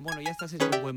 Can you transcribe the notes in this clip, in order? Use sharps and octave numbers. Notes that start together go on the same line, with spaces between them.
G#5 G#6
G#5 B6
F6
D#3 C#4 G#4 B4
G4 D5 E5 G5